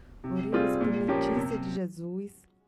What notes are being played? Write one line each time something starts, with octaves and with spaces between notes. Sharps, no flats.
C3
G3 C4 F4 G#4
A#2
F3 A#3 C#4 G4
C3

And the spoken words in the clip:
Oremos por Letícia de Jesus,